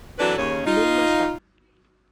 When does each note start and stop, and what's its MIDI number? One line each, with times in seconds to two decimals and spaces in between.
0.18 0.33 52
0.18 0.33 54
0.18 0.33 60
0.18 0.33 62
0.18 0.33 69
0.18 0.33 71
0.38 0.61 39
0.38 0.61 49
0.38 0.61 61
0.65 1.34 63
0.65 1.34 65